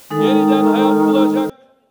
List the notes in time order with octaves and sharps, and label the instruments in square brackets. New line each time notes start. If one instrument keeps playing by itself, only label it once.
[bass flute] D#3 [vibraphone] G#3 D#4 A4